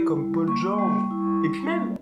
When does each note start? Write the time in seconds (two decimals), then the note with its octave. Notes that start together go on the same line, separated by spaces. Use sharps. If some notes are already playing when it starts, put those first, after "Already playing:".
Already playing: E4
0.17 G3
0.47 A#3 C#6
0.78 G3
1.11 E4
1.41 G3
1.73 A#3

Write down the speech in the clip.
comme Paul George, et puis même,